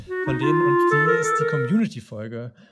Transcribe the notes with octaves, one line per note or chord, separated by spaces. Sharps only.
F#4
D#4
F4
A4
A#4
A4
A#4